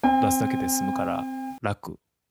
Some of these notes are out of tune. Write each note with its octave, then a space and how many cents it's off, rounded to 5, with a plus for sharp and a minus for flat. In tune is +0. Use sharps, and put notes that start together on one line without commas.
C4 +0 G5 +45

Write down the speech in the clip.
出すだけで済むから楽